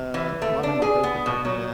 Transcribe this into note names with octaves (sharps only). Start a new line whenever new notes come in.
E3
A3
D4
G#4
B3
B2
F#3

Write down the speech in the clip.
vanemate õpetajate